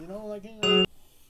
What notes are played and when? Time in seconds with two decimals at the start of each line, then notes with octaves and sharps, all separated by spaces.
0.63 F#3 G#4 F7